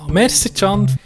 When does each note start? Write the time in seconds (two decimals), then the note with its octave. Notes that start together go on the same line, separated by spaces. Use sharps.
0.09 D#3
0.24 D3
0.41 D3
0.57 C3
0.74 C3